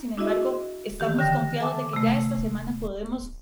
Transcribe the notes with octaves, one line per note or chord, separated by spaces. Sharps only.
D4 E4 F#4 G#4 D#5 E5
D#3 E3 G4
D3 G5 A#6
A4 E5 G#5 A5 D6
C3 A3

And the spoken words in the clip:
sin embargo, estamos confiados de que ya esta semana podemos